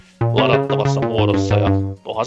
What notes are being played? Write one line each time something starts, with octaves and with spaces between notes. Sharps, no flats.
A#2
C3
C#3
C#3
C#3
A#2
G#2
G2
G#2
G2